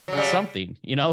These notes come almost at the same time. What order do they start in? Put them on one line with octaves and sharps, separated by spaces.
F#3 C#3 G3